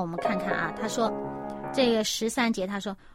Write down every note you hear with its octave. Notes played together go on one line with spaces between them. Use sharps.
C#5
C#2 D#5
C#3
C#5
G#3
B4
C#3
C#2 G#4
C#2
G#3
C#2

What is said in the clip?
我们看看啊，他说，这个十三节他说